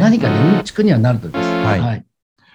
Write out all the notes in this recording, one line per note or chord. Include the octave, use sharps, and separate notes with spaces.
C#3 F3 A3 D#4 F#4
F3 A3 C#4 F4